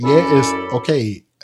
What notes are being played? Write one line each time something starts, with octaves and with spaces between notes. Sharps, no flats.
F#2 C#4 E4 A4 D5 B5